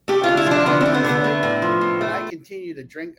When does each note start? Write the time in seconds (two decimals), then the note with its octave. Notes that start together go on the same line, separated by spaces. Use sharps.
0.08 A3 G4
0.23 D3 F4
0.37 E4
0.46 F3 D4
0.66 D3 B3
0.81 C4
0.86 A3
0.94 B3
1.04 D3 B3
1.24 A3
1.43 A2
1.62 F3
1.81 A2
2.01 A3